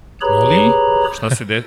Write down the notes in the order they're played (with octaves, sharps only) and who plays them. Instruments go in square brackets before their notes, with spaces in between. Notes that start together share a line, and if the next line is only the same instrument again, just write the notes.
[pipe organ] G4 G#4 B4 C#5 A#5 B5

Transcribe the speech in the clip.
Molim? I? Šta se de...